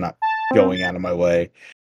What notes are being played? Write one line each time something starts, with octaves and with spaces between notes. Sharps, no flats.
A5
C4
A6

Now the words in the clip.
not going out of my way